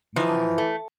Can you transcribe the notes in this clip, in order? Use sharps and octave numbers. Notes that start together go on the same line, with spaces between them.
E3 F3 D#4
A3